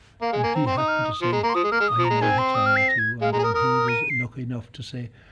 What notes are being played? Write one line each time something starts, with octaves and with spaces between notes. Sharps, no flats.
A#3 F5
G#3
G#5
A#3
C4 A#5
C4 C6
D#4 D#6
F6
D#6
F3 C6
G#3 A#5
A#3 A#5
C6
F3 D#6
G#3
A#3 F6
G#3
D#6
F3
A#5
G#3
D#3 G#3 C4 G#5
C6
D#6
F6
C7
A#6
G#6
G#3 F5
G#3 A#5
G#4
A#4 D#6
A#4 D#6
D#7
C7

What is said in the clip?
And he happened to say, I know what's wrong with you. And then he was lucky enough to say,